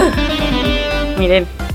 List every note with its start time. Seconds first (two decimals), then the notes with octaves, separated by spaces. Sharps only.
0.18 D4
0.29 D#4
0.40 D4
0.52 B3
0.63 D4